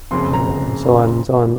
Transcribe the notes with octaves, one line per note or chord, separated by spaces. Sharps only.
F#1 F2 C#3 C6
A#5